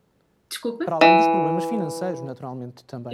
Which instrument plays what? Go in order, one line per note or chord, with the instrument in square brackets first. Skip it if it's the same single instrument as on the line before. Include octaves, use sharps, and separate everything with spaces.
[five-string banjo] E3